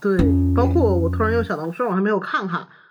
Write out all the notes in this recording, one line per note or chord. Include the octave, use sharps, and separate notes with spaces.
F2 C#4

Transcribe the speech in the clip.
对，包括我突然又想到，虽然我还没有看哈，